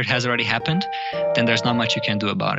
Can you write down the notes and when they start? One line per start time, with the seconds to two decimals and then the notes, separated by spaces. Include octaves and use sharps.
0.08 C5
0.23 A#4
0.60 A#4 G5
1.13 E3 A#4 D5
1.66 C#5 D5 A5